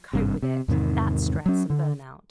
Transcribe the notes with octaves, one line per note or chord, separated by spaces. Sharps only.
G#1 G2 C3
C3
E2 G#2 C3 D#3
F#3 C#4
D3